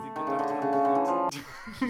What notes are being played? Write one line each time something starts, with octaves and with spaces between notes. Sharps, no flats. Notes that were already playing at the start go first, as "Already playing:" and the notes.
Already playing: A3
D#3
C#3
D3
D3
C#3
C#3
D3
E3
F3